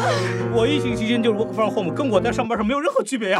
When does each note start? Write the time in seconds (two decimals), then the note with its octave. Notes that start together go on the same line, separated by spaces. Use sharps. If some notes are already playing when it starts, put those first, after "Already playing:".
Already playing: A#2
0.16 F#3 A#3
0.40 A#2
0.65 F#3 A#3
0.90 B2
1.15 G#3 C4
1.39 B2
1.65 G#3 C4
1.89 A#2
2.14 F3 A3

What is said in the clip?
我疫情期间就是 work from home，跟我在上班上没有任何区别呀。